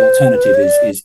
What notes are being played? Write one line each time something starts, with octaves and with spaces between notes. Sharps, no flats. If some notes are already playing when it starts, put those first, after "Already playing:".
Already playing: C5
B4
C5
C#5
D5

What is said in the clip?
alternative is is